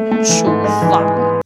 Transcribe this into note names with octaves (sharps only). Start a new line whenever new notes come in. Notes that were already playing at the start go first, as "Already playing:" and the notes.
Already playing: A3
A3
E3
G#2
G#3
E3
G#3
B3